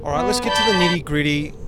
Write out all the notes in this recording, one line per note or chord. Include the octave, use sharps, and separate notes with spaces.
B3
D5 A5 B5 G6 B6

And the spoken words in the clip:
All right, let's get to the nitty gritty.